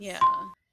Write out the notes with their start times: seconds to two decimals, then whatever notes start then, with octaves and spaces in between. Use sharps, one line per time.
0.21 C6